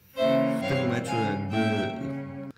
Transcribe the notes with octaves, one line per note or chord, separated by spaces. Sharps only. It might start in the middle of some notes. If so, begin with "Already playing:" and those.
C#3 E3 A#3 C#4 C5 E5
G2 E3 G3 C4 C#5 F5
C#3 E3 G3 F5 G#5
A#2 G3 A#3 C#4 E5 G5
C#3 G3 C#4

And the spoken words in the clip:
w tym meczu jakby